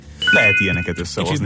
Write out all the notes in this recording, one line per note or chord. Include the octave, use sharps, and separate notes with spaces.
F#7
F#6
D#7
C7
D#7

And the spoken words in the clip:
lehet ilyeneket Kicsit összehozni.